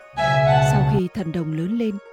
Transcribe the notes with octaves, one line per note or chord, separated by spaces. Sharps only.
C#2 B2 F#3 E5 G#5
F#5 A5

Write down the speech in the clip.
Sau khi thần đồng lớn lên